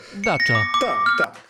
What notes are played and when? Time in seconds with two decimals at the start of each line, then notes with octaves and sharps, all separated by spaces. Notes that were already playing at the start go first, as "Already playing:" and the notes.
0.24 C#7
0.40 A#6
0.55 D6
0.74 D6
1.06 F6